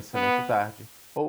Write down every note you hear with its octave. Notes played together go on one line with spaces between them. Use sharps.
B3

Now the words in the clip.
excelente tarde ou